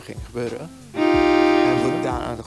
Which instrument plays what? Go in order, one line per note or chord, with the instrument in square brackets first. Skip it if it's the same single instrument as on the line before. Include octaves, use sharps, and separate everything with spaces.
[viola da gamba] D#4 F4 G4